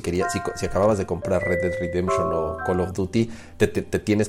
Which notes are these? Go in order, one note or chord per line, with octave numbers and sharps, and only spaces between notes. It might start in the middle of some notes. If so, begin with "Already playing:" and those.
F5 C6 F6 G6 A#6
D5
C5 B6
G4 C#5 E5 C6 C#6 E6
F#5 E6 G6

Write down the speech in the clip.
quería, si, si acababas de comprar Red Dead Redemption o Call of Duty, te, tienes